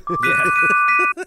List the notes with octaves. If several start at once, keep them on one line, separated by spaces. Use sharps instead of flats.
D6
F#6 B6 D#7
D6
F#6 B6 D#7
D6
F#6 B6 D#7